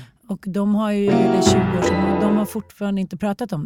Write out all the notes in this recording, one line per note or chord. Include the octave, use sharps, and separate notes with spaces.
C#3 F#3 A#3 E4 F#4 G4
B1 G2
F2 D3 E3 G3 B4 B6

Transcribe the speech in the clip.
Och de har ju, eller 20 år sedan, och de har fortfarande inte pratat om